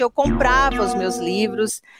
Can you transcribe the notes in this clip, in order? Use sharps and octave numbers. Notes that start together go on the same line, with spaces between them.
E1 A#2 A#3
B3